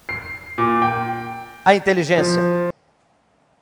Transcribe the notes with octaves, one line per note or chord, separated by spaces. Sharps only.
C7
A#2
G5
F3